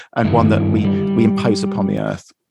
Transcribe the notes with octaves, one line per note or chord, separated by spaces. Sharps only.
G2 D3 D#3 E4
G3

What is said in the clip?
and one that we, we impose upon the earth?